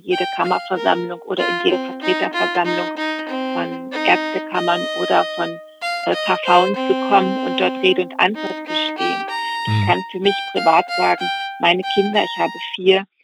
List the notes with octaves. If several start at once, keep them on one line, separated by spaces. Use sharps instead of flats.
G5
F5
A#4
F4
C4
D#4
F4
D#4
D#4
C4
D#4
D#5
F5
D#5
C5
C4
D#4
D#4
G4
A#5
G5
F5
F5
G5
G5
A#5